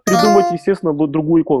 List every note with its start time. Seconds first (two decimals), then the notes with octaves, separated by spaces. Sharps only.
0.07 D#5
0.13 A#3
0.19 D4
0.25 F4